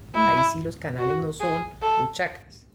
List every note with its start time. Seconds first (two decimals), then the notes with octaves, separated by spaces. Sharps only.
0.15 E4
0.99 F#4
1.40 G#4
1.82 A4